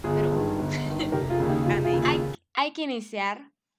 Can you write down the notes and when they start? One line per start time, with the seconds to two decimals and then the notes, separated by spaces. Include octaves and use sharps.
0.04 G1 F4 G#4
0.32 G2 D#3
0.59 G1
0.86 G2 D#3
1.12 F1 G4 A#4
1.30 F4 G#4
1.40 D#2 C#3
1.48 D#4 G4
1.66 F1 F4 G#4
1.85 F4 G#4
1.93 D#2 C#3
2.03 F4 G#4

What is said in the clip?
Pero bueno, hay, hay, que iniciar